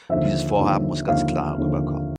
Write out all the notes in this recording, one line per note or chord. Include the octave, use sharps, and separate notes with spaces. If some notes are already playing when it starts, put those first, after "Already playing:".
D#2 D3 F3 E5
D#2 D3 F3
D#2 D3 F3 F5
D#2 D3 F3